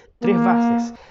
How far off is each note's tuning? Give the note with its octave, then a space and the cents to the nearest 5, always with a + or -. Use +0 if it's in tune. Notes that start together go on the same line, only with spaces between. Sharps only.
A#3 +10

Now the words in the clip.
Tres bases,